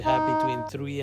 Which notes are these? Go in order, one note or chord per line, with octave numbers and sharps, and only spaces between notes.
D#4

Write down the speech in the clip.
have between three